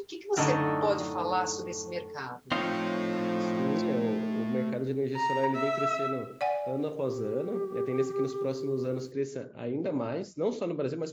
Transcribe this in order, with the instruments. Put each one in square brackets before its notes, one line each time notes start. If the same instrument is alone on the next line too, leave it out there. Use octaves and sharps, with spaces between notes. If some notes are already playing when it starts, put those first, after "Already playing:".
[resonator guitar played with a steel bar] F#2 A2 D3 D#4 A5
[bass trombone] F3 [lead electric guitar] A3 C#5 [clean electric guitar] C4 D#4 F5
[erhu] A#5
E5
[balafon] D5 F#5 G#5
[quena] G4